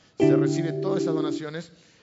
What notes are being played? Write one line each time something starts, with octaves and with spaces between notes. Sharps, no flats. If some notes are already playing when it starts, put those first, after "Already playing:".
D3 D4 E4 F#4 G4